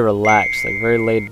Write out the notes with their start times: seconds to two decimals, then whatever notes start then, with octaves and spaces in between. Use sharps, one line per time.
0.25 C7 C#7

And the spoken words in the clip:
relaxed, like very laid